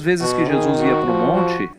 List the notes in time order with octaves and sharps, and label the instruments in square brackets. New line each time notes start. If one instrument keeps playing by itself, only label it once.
[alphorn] B2 [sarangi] F#4
[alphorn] D#3 [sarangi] G#4
[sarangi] F#4
[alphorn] F3
[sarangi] F#4